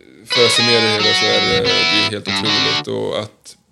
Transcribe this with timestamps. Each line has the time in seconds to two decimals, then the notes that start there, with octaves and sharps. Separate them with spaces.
0.32 B4 C#5
0.56 D#5 G#5
0.99 F#3 F#4
1.66 B3 E4
2.28 G2
2.45 D3 F#4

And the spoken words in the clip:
för att summera det hela så är det, det är helt otroligt och att